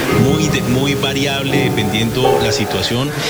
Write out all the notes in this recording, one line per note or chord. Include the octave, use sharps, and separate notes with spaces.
D#1 B1 E2 D#6 C7
F#1 B1 D3
F4 G#4 B4 C#5 G5 A5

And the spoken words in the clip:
muy, muy variable dependiendo la situación.